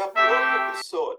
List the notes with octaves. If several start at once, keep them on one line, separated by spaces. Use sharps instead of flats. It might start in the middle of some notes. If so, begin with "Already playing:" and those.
A3 C4 G4 E5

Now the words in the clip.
a própria pessoa